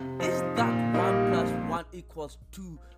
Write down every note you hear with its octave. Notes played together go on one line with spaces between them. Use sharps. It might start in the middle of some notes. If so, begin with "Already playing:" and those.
Already playing: C3
F3 D#4
A#2
G3 A#3 D#4
F2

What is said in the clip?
is that 1 plus 1 equals 2